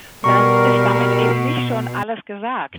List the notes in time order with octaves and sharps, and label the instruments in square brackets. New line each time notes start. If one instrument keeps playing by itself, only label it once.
[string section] B2 [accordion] G3 A#4 [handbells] C#6